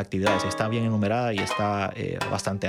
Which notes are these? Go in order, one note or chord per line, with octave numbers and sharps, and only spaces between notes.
D#3 G3 G#3 C#4
A3 F#4
D#5 C6
G3